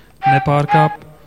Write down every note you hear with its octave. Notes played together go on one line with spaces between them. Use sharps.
G5
G#5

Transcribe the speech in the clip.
nepārkāp